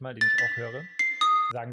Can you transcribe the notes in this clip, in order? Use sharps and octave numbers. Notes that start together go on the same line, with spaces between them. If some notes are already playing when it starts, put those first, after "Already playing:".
A6
B6
C7
D#6